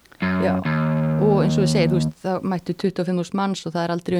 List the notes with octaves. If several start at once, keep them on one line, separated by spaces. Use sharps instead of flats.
F#2
D#2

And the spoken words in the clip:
já, og eins og við segir, þú veist, það mættu 25.000 manns og það er aldrei